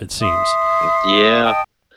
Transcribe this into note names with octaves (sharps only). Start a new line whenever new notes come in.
E5 C6 D#6
D#5 G5 A5 D#6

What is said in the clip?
It seems. yeah.